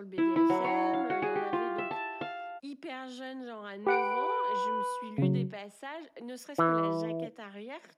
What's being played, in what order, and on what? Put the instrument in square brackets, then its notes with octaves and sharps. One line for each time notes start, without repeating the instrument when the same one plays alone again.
[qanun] E4
E4
F#3
C#5
F5
F#4
G#4
G4
F4
E5
A5
F5
[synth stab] G4 F#5 D7 [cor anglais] B4
[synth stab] C#3 F#3
[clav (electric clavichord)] E3